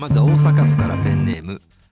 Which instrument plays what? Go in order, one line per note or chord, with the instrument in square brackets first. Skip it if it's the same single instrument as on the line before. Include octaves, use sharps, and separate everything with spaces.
[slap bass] D3 C4
D4
D3
C4
G2 A#3
G2 A#3
C4
D3 A#3